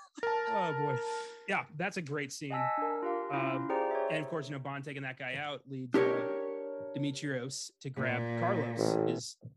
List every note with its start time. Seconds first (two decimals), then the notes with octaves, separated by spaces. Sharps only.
0.23 A#4 A5
2.50 D#5 F#5 G#5 A5 E6 B6
2.78 D4 A#4
3.03 F4 G4 F5
3.33 C#4 E4 F4 F5
3.69 G4 G#4 C5 D5 G5 A#5
3.91 C#5 E5
5.94 D4 G4 A#4 C#5
7.96 A#2
8.77 A1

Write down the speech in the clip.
Oh boy. Yeah, that's a great scene. Uh, and of course, you know, Bond taking that guy out leads uh Demetrios to grab Carlos, his